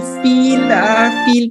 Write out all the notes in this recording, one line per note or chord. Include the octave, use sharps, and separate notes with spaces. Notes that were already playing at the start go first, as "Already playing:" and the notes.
Already playing: F3 C4
F5
F3 A#3 D4 F5
A5